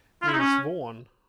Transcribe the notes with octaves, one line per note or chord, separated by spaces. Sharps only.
F4
E4
D#4
C#4